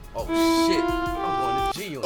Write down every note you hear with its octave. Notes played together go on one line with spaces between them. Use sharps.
E4
F4
G4